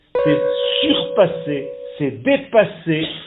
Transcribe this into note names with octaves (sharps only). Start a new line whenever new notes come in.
B4 C#5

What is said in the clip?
c'est surpasser, c'est dépasser